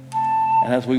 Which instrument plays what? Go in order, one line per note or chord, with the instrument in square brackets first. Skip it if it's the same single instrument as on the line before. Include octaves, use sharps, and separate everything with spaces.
[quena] A5